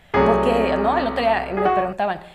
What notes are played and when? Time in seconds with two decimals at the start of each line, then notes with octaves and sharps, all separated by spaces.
0.14 C2 C3 F#3 A3 G#4
1.57 G#4
1.65 F#4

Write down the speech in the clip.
Porque, ¿no? El otro día me preguntaban,